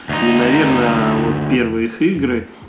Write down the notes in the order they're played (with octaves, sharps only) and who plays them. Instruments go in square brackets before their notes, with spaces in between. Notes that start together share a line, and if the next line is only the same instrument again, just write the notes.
[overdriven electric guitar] D2 D#4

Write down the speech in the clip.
И, наверное, вот первые их игры